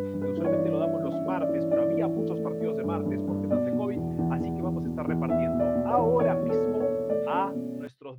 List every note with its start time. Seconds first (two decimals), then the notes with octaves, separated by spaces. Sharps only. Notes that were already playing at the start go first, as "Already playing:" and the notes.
Already playing: G2 B4
0.14 G2
0.21 B4
0.37 E3
0.44 C#5
0.52 D5
0.59 E3
0.81 E3 E5
1.03 C#4
1.12 E5
1.26 C#4
1.41 D5
1.49 E3
1.71 E3 D5
1.93 E3
2.16 A3
2.38 A3
2.60 A3
2.83 G2
3.06 G2
3.28 G2
3.50 B2 D5
3.72 B2
3.96 E2
4.18 E2
4.40 E2
4.63 E2
4.85 B2
5.07 E2
5.29 E2 E5
5.53 B2
5.60 D5
5.75 B2
5.90 C#5
5.97 E2
6.20 E2 C#5
6.42 B2
6.49 A4
6.65 B2
6.80 C#5
6.87 B2
7.09 A3 D5
7.32 C#4
7.54 B2